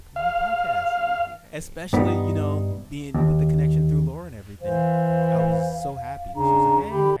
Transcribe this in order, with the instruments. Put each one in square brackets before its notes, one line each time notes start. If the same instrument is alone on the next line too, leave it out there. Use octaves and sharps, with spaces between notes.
[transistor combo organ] F5
[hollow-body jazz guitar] G2 B3 D#4
D#2
[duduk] E3 [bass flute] C5 [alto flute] F5
[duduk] C#3 [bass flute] D4 [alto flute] A#5
[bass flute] D3 [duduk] G4 [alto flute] B5